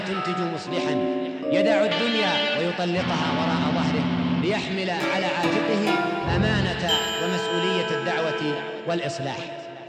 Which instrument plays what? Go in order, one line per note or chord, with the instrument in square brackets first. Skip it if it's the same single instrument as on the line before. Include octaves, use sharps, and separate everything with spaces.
[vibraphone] F#5 D#6 E6
C4 C#4 F#4 D5 F#5
D4 D#4 A#4 C#5 D#5
[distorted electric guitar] D4 D5
F2 B2
[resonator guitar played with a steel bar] C#4 E4 D5
[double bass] E3 [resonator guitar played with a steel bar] B3 D4 E4
[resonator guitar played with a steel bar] G3 F4
[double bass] C2 F2
[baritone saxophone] A3 [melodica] E4 G#5 [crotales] F#7 G7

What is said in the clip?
تنتج مصلحا يدع الدنيا ويطلقها وراء ظهره؟ ليحمل على عاتقه أمانة ومسؤولية الدعوة والإصلاح.